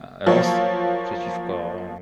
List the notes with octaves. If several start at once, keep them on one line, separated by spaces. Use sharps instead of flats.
F3 F#3 A#3 C#5